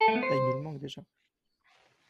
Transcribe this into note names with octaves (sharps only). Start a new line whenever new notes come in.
A4
A3
B3
C5